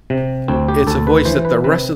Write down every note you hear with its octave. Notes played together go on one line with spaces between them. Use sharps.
C3
D2 C4
G4
D2 A4
B4
E3 C5
B4
C3 B4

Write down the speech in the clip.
it's a voice that the rest of